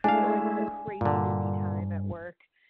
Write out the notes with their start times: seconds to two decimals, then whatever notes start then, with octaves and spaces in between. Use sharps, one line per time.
0.04 G#3 A3 D4 E4 F5 G#5
1.01 G2 A#2 D3